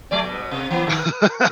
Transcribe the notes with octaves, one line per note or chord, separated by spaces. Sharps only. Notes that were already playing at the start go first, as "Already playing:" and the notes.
F#3 A3 D5
B2
C3
E3 B3
D#3